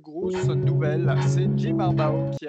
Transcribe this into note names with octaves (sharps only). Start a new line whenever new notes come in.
F#3
C#3
C#3
F#3
C#3
C#3
G#3
E4
C#3
C#4